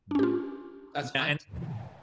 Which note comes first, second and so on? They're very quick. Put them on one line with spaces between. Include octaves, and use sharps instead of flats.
D4 C#4 G4 F4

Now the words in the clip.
Mm-hmm. That's and,